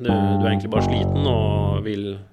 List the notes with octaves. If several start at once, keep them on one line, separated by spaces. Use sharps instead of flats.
G2
F#1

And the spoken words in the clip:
Du, du er egentlig bare sliten og vil